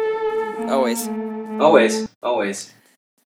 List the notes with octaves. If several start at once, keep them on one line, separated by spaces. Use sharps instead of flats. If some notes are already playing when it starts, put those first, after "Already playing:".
Already playing: A4
A#3
A3
A3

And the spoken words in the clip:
Always. Always, always.